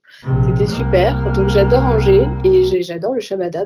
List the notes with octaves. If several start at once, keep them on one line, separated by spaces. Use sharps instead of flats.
A#1 C3
C2 A#3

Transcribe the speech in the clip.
C'était super. Donc j'adore Angers et j'adore le Shabada.